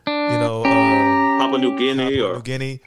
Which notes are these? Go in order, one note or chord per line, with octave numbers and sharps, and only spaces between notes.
D4
C#4 G4 A#5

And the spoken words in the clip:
you know, uh, Papua New Guinea Papua or New Guinea.